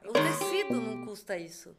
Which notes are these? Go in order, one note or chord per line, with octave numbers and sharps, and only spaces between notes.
D#3 G#3 C#5
G4
B2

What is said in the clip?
É o tecido não custa isso.